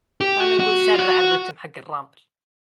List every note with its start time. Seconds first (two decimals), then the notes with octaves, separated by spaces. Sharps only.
0.21 G4
0.40 F#4
0.60 F#4
0.94 F4
0.98 F#4